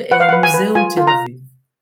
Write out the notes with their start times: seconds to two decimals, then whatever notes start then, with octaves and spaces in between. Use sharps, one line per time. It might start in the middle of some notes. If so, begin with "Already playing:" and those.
0.11 B4 F#5
0.20 F5
0.29 B4 F#5
0.43 G#5
0.54 B4
0.75 F4 G#5
0.97 F4
1.07 A#5